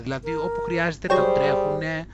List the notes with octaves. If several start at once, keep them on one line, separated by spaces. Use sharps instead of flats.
A#4
F#3 G3 G#4 C5 C#5 G5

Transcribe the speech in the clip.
Δηλαδή όπου χρειάζεται το τρέχουν,